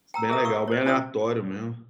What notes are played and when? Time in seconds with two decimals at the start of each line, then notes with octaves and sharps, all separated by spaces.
0.14 G5 A#5 E6
0.30 G#4 A#4 E5 A#5 D#6
0.44 F5 C#6 E6
0.68 C5 C#5
0.85 D4 F4 C5 D5 D#6 E6